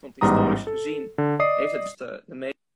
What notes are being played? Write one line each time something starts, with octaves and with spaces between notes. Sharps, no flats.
A1 G#2 G3 B3 A#5 D#6
A4
D3
D5 D#5 D#6 C7